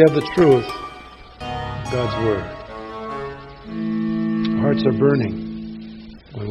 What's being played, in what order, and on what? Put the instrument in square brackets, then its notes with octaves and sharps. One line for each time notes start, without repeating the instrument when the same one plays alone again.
[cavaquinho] G4
B5
F#5
D#5
D6
[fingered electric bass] C#2 G#2 [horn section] B2 D#3 B3 [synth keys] D#5 A#5
[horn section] C#4 [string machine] D#5 E5 A#5 [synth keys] G#5 C#6
[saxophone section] A2
A3
C#3
[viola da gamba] E3 A3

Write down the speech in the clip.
have the truth God's Word. Our hearts are burning when